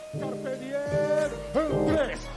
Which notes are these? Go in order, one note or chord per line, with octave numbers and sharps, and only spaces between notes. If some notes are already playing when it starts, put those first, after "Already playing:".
Already playing: D#5
D3 G#3 D#4 G4
D3 G#3 D#4 G4 D5
A#4
D3 G#3 D#4 G4 C5